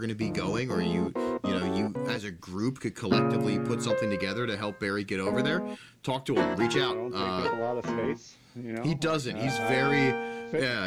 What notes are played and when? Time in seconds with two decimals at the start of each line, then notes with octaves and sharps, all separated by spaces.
0.21 D2 D#3 F3
0.70 F3 G#3 A3
1.15 B3 E4 F#4 A#4 C5
1.44 A#3 C4 D4 D#5
1.62 C#4 E4 F#4 G4 A4
1.95 C#3 B3 B4
3.11 A#2 C#3 D#6 D#7
3.90 C5
5.27 G#3 B3
6.37 F#3 A#3 C4 D4 E4 F#4
6.59 D#2 A#2 F4 G#5
6.74 F#4
7.45 A#4 A#5
7.84 E2 A#2
9.46 A#3 G5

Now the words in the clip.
going to be going, or you you know you as a group could collectively put something together to help Barry get over there. Talk to him. Reach I out. don't take Uh, up a lot of space. You know, he doesn't. He's I- I very yeah